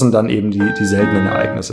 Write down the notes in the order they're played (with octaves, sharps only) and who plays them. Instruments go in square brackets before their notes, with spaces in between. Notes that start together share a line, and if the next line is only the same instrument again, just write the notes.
[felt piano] A4 G6 [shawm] G5
[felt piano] G#2 C#4 E4 [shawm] D#4
[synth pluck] C#5 D#5